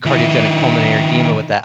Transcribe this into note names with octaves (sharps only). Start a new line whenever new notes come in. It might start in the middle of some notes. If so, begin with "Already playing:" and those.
D#3 E4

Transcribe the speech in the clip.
cardiogenic pulmonary edema with that